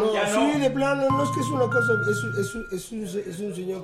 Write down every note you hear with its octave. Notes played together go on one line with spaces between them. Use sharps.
D3
A#2 D3 F3 C6
F6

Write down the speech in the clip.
No, Ya sí, no. de plano, no es que es una cosa, es, es, es, un, es un señor